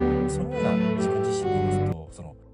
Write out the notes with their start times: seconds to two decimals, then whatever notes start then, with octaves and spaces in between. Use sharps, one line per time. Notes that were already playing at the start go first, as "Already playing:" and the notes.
Already playing: D2 D3 F#3 B3 G4
0.54 A2 F#3 A3 B4
0.98 G4
1.42 G1 G2 D3 F#3 F#4